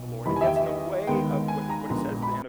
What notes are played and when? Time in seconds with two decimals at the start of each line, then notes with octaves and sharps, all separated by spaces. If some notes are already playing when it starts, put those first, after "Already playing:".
Already playing: B1 B2
0.25 E2 D#3 G3 A#3 B5
0.36 G#5
0.41 E5
0.46 G5
0.56 E5
0.66 D#5
1.07 D#2 D#3 G#3 B3 G5
1.48 G#5
1.70 A#5
1.89 A#1 A#2 G#3 B3
2.22 B5